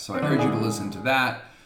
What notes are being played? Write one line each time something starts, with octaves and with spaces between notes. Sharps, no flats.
C4
D3
E4
G#4
G#3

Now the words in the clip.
So I urge you to listen to that.